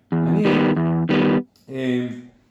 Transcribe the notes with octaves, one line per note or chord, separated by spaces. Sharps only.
E2
D#3 G3 B3
E2
D#3 G3 B3